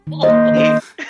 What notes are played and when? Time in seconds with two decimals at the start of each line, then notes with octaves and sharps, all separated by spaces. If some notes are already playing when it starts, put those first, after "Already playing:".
0.07 D#3
0.23 C5 D#5
0.28 A#3
0.51 D#3
0.56 C5 D#5